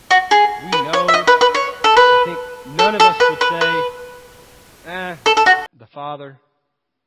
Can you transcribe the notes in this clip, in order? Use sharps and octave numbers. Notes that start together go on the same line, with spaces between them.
F#4
G#4
B4
C#5
E5
D#5
B4
B4
C#5
A4
B4
A4
A4
B4
B4
B4
A4
A4
F#4